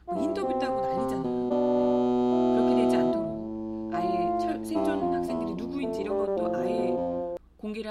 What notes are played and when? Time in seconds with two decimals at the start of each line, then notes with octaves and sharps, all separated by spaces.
0.08 F4
0.15 G2 E4
0.42 B2 C4
0.69 C3
0.97 C3
1.23 B2
1.50 B2 D4
2.32 E4
3.13 A2
3.93 F4
4.75 G2 E4
5.01 F2 F4
5.28 E2 E4
5.55 F2
5.83 A3
5.97 G2
6.10 G3
6.27 G3
6.36 A2 F3
6.57 B2
6.77 B2
6.97 F2